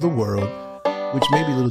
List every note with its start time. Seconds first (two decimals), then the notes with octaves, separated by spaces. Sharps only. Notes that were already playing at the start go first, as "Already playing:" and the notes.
Already playing: F#3 C4
0.38 G3 C4
0.85 G3 B3 D4
1.22 B5
1.32 F#3 B3 A5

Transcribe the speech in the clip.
the world, which may be a little